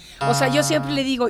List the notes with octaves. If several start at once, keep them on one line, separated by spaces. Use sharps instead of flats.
C#3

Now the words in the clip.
O sea, yo siempre le digo,